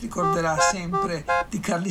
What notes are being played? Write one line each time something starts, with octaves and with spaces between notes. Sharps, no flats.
G4
C5 F5 G#5
G4
C5 F5 G#5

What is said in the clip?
ricorderà sempre di Carly